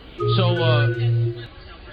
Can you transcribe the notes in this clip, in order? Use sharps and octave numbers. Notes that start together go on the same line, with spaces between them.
A#2 G#4
A#2 B4
A#2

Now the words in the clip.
So uh,